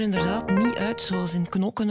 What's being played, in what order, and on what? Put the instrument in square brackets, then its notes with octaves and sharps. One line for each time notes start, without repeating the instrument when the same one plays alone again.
[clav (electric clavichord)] D#2 D#3 A#3 A#4
A#4
C5
A#4
A#4
A#4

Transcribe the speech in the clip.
inderdaad niet uit zoals in Knokken